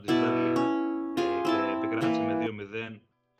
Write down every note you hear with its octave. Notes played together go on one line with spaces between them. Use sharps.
B2 E4 D5 A5
C#4
F4 G4 G#4 G#5
C4 E4 A5
E3 A#3 B4